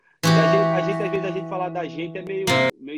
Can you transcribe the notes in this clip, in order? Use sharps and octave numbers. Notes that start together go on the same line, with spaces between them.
E3 F#4 G4
C3 A#3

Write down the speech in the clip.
Que a gente, a gente, às vezes, a gente falar da gente é meio, meio